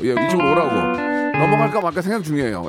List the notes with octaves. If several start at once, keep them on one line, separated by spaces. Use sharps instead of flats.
E4
F#3
F4
B3
D4
D3 G#4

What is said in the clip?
예. 이쪽으로 오라고. 넘어갈까 말까 생각 중이에요.